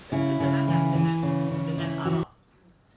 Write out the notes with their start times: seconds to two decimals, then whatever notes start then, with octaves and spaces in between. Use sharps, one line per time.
0.12 C#3 E4
0.40 C#3
0.67 E3
0.95 E3
1.23 C#3
1.51 C#3
1.78 E3 E4
2.05 E3 F#4